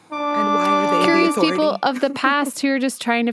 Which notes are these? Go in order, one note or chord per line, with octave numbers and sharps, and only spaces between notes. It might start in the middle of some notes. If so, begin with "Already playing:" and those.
D4 D6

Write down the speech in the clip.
And why are they curious the people of the past who are just trying to